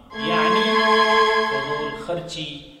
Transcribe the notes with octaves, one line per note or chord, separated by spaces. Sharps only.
A3 A4 C6 G#6